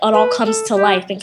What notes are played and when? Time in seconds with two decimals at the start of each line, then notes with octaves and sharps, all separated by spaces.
0.13 B4
0.45 A4
0.74 G4